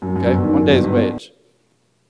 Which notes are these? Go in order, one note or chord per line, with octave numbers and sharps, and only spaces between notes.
F#2
F#2
G1
D#3
F#2
G1
G1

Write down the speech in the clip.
Okay? One day's wage